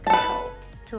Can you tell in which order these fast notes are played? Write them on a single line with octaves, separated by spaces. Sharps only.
A5 A4 B4